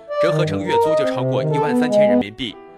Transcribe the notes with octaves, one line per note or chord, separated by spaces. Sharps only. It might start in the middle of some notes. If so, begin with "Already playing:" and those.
D5
D#3
G2
A#4
D#5
C4
C3
D#3
A4
B3
G#3
B3